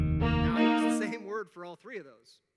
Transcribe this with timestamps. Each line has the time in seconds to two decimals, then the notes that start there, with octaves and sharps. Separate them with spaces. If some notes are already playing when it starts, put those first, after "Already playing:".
Already playing: F1 D#2 D#3
0.21 A#3
0.55 A#3 D#4